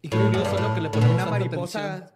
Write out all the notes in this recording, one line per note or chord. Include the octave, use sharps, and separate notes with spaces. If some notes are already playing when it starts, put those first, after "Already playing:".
A2
F#2
G2
A2
A2
B2